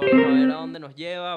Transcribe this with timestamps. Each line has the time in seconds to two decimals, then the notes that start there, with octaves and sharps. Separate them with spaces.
0.02 G4
0.07 C5
0.12 C4
0.18 A#4
0.23 C4